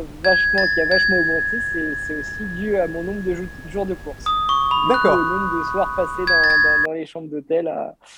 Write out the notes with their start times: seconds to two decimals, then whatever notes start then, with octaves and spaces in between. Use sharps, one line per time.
0.25 G#6
0.58 A6
0.91 G#6
4.26 D#6
4.49 C#6
4.71 B5
4.94 F#6
6.27 G#6
6.44 A6
6.50 G#6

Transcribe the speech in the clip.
vachement, qui a vachement augmenté, c'est, aussi dû à mon nombre de jours de course. D'accord. Au nombre de soirs passés dans, dans, dans les chambres d'hôtel à,